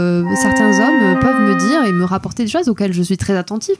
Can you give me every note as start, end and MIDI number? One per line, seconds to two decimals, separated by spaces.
0.23 1.85 60
0.23 1.13 82
1.15 2.10 75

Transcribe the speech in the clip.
certains hommes peuvent me dire et me rapporter des choses auxquelles je suis très attentive